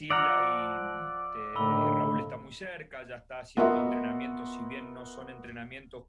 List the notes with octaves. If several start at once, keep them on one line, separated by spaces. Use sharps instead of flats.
F3 D5 F#5 A#5 E6 F6
D#2 A2 D3 A3 B5 E6 G7
B3 F4 F#4 A#4 D#5 E5